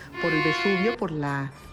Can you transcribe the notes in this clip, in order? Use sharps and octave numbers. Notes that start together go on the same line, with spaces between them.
F4 F#4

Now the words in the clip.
por el Vesubio, por la